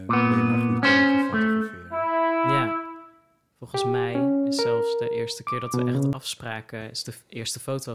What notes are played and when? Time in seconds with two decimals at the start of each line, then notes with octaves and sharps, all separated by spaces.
0.09 A#2 B3
0.83 C#4 C5
1.34 A3
1.92 E4
3.74 G4
4.15 C#4
4.59 A#4
5.47 D6
5.74 B2
5.95 C#3